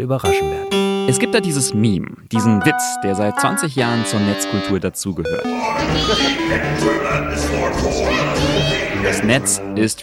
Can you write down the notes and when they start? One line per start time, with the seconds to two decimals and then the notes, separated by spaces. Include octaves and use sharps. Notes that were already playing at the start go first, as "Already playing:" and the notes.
0.25 G4
0.72 G3
2.35 B3
2.61 F#5
3.37 C#4
3.78 D4 G4
5.25 B4
5.44 B3
5.63 A5
5.89 D#3
6.04 D#6
6.20 C#4
6.39 E4
6.63 D3
6.82 E4
7.67 G1
8.20 D3
8.94 G2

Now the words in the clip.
überraschen werden. Es gibt da dieses Meme, diesen Witz, der seit 20 Jahren zur Netzkultur dazugehört. Das Netz ist